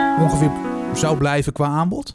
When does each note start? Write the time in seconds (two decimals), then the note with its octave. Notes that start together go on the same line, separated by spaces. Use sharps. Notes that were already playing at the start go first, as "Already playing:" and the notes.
Already playing: C#4 E4
0.17 F#3
0.41 F#4
0.64 B3
0.88 F#3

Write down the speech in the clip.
ongeveer zou blijven qua aanbod?